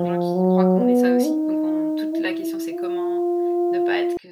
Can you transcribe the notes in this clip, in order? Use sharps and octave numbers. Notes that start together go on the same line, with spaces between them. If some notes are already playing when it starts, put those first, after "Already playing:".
Already playing: F3
F#3
B3
D#4
E4
E4
F4